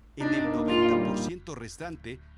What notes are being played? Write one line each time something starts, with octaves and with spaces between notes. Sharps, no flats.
D4 D#4
A#3
A#2 F4
G3